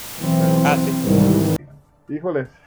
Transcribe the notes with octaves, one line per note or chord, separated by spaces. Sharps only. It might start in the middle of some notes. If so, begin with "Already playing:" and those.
B1 E3 C4
C2 G#2 D#3 E3 G3